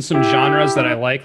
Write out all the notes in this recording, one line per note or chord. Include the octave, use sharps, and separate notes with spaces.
E4 G4
D#4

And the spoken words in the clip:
some genres that I like.